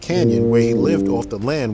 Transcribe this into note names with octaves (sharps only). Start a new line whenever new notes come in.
A#2
G2